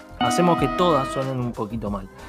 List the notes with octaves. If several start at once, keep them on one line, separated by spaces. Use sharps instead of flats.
B3 D4 E4 D#5 F#5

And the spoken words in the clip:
hacemos que todas suenen un poquito mal.